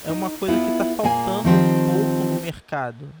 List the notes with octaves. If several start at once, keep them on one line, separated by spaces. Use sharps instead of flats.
D#4
B3 E4 F4 G#4
A#2 A#3 G#4 G#5
D#3 F3 C4 G4